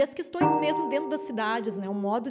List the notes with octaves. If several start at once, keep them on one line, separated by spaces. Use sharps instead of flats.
D#3 D4 G4 F#5 A#5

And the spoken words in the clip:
as questões mesmo mesmo dentro das cidades, né? O modo